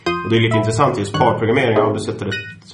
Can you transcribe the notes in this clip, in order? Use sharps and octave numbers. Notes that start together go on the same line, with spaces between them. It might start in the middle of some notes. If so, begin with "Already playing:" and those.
F2 F3 C6 D#6 G6 D#7
E5 B5
G2 D#3 C#5 F#6
A3 C4 D#4 G#4
F#6 A#6 D#7